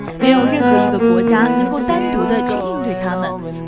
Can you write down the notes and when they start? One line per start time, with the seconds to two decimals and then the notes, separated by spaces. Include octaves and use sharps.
0.20 C4
0.59 B3
0.99 A#3
1.39 B3
1.78 B3